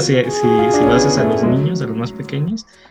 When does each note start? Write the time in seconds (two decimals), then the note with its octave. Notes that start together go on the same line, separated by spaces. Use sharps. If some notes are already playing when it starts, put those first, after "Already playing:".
Already playing: B3 F4 F#4
0.29 G#4
0.44 F#4
0.58 F4
0.74 D4
0.83 C#4
0.88 B3
1.18 A3
1.43 G#3
1.47 F#3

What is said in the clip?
si, si, si, lo haces a los niños, a los más pequeños,